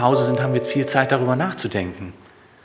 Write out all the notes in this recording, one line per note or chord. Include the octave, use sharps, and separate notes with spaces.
A4 C#5 D5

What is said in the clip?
Hause sind, haben wir viel Zeit darüber nachzudenken